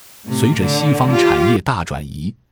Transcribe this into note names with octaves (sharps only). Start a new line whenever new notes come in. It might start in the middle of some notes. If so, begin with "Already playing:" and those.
A2 C3
D3
F4 G4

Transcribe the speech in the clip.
随着西方产业大转移，